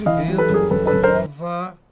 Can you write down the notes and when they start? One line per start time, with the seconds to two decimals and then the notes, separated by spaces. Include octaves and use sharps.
0.06 E3 D#5 F5
0.28 G3
0.38 A4 B4
0.49 F#2 G#4 A#4
0.71 F#2 A4 B4
0.87 A4 B4
0.93 F#2
1.03 A#4 C5